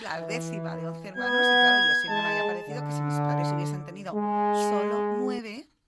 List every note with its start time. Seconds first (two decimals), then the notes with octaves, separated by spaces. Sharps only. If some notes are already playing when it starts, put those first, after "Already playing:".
0.16 E3
1.17 B3 G#6
2.09 G#3 A5
2.69 D3
4.14 G#3